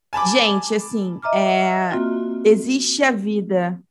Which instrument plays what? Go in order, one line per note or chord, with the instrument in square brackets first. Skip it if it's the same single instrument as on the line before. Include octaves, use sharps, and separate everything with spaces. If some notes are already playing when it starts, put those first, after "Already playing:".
[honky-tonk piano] G#5 A5 B5 D6
[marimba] D#5 E5 A#5 D6 F6
A#3 C4 F4 F#4